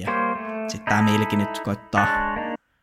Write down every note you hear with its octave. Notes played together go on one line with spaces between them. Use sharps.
G3 A#3 G4 C5 C#5
A3
D#4 E4 A4 D#5 E5
G#3 D4 C#5 A5 F#6
A#3 D4 D#4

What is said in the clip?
Ja sitten tämä Milki nyt koittaa